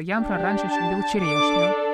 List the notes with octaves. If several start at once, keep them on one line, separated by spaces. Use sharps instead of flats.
D4 G4
A5
D4 A4 D6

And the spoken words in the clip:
Я, например, раньше очень любила черешню.